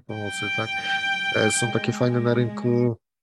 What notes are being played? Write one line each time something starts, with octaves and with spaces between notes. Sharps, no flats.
G5
G#3